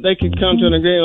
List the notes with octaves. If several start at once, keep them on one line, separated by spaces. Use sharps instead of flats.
F2
B1
A#3
D#2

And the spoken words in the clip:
They could come to an agreement.